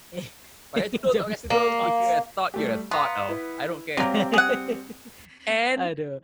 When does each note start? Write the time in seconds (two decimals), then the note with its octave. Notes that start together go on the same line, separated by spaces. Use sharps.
1.50 A#3
2.54 G3 A3 G4
2.91 B3 F5 A#5 C6
3.29 E4 B4
3.97 F#3 G3 A#3 C4 G4
4.33 G#4 F#5